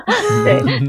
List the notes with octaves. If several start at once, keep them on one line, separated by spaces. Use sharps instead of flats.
G#4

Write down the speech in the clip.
对，